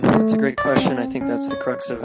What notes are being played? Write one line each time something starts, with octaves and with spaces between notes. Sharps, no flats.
A3
D5
C4
C#4
C#5